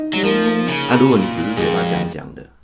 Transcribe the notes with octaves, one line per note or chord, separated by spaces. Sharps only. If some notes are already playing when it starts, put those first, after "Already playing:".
Already playing: D#4 D#5
F#3
F3 A#3 A#4
C#3
A#2
F2 G#3 G#4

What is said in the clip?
嗯哼。那、啊、如果你只是嘴巴讲讲的，